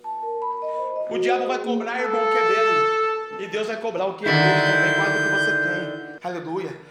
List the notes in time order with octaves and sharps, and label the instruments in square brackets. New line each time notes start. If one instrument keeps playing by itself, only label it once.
[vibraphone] A5
A#4
B5
D#5
C5
D#5
F#4
C5
G#4
A#3
[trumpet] A4
[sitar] D3 D#3 E4 [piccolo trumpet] G6